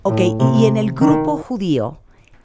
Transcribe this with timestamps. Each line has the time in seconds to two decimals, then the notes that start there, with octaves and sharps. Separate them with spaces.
0.08 A2
0.39 C3
1.01 D#3